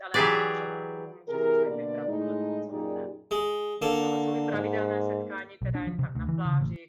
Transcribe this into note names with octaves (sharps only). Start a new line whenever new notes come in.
E3 F#3 G4 G#4 B4 D5
C3 E3 G#4 A#4
B2 D3 A#3 B3 D5
A2 G#3 D#4
F#2 A#2 D#4 G4 G#4 D5
G#3
D3 A#3 A4
G#2
B1
D4
F3
C3
D2
E3
C#3
A1